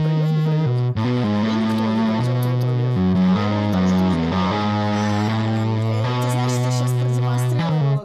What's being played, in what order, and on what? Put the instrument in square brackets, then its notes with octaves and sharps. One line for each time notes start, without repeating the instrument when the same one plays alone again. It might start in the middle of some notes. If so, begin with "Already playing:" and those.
Already playing: [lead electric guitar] D#3
B2
A2
B2
G#2
A2
B2
F#2
F#2
G#2
F#2
E2
F#2
G#2
A2
B2
E3
D#3
C#3